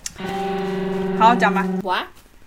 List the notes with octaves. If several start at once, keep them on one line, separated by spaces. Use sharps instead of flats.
F#3 G4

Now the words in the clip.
好讲吧。哇